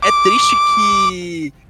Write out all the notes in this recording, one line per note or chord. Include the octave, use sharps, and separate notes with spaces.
D6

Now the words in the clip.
É triste que